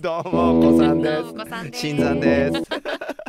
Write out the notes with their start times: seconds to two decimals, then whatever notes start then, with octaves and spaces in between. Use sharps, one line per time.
0.32 E2
1.98 E2
2.25 E2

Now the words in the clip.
どうも子さんです。新山です